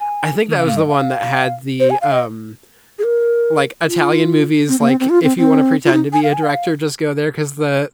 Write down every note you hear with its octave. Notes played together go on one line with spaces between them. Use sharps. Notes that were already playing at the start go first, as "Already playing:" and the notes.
Already playing: G#5
F5
F5
D#5
F5
C5
G#5
F5
D#5
G#4
A#4
F4
C4
A#3
C4
C4
F4
C4
C4
F4
D#4
G#5
F5
G#5
F5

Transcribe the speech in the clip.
I think that was the one that had the um, like Italian movies. Like if you want to pretend to be a director, just go there because the